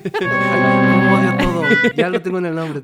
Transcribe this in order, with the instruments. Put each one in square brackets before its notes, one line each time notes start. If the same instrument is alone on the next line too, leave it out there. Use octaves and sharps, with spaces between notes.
[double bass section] B2 G3 C4 [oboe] C#5
[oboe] B4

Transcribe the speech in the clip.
Ay, cómo odio todo. Ya lo tengo en el nombre.